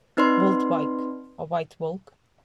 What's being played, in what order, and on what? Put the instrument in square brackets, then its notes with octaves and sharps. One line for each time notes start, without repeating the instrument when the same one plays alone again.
[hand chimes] C4 D#4 B4 D5 C6